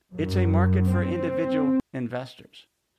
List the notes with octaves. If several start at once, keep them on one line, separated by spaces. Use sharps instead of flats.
F#2
C4